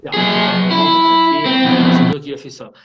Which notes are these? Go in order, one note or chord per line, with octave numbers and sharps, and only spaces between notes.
F#3 G#4
E4
C4
F2 B2